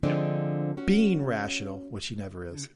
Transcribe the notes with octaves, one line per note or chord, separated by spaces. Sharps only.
D3 F3 G#3 C4 D4 D#4
C#4 F#4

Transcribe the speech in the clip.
Yeah. Being rational, which he never is.